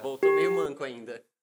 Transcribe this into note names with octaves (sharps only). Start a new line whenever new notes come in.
G4